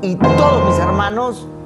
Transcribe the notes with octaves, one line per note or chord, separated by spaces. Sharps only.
F1 D#3 C5